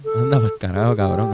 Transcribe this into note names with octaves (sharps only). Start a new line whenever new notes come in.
A4
G#4
G#4
G4